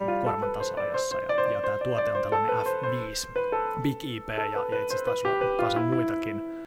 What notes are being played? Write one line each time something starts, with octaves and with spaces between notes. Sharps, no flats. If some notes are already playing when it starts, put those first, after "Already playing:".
Already playing: G3
F4
A4
B4
C5
D5
C5
C5
D5
C5
D5
C5
D5
D5
C5
A4
B4
C5
C5
B4
A4
A4
B4
B4
C5
B4
G4
B4
F4
E4
E4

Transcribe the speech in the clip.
kuorman tasaajassa. Ja, ja tämä tuote on tällainen F5 Big IP, ja, ja itse asiassa taisi olla kasa muitakin